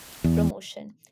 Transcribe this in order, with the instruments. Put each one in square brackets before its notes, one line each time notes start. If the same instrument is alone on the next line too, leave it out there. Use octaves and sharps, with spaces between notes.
[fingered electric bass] E2